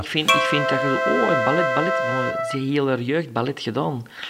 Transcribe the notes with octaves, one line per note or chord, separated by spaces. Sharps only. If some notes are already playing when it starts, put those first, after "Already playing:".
C5 E5 C#6 D7 E7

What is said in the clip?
ik, vind, ik vind dat je zo... Oh, een ballet, ballet. Maar ze heeft heel haar jeugd ballet gedaan.